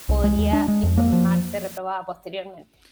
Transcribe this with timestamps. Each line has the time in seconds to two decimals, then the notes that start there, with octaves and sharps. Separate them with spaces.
0.09 C2
0.24 G#3
0.38 D#2
0.53 D4
0.68 G#3
0.83 F2
0.97 A#3
1.12 F3